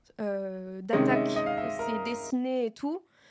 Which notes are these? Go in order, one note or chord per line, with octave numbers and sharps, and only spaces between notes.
C3 D#3 G#3 C#4 D#5
E5
D#5
D#5
F5
E5
A#4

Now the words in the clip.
euh, d'attaque s'est dessiné et tout.